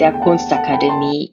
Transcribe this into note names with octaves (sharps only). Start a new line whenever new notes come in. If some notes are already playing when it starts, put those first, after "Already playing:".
Already playing: E2 D3 A3
G5
F#5 A5
F#5 A5
G5 B5
A5 C6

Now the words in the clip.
der Kunstakademie